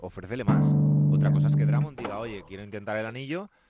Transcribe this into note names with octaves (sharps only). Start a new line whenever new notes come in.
D3 G3 A3 C4